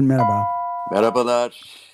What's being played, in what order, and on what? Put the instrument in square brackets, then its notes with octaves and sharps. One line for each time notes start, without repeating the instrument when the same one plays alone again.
[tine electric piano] F5 B5